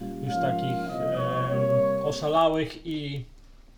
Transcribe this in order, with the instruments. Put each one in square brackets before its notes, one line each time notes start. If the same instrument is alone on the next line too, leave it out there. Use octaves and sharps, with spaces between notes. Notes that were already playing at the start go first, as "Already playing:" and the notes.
Already playing: [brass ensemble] A#2 G3 C#4 F4
G#2 F3 A#3 C#4 F4 F5
C2 A#2 F3 A#3 D#5
C#5
C3 G3 A#3 C#5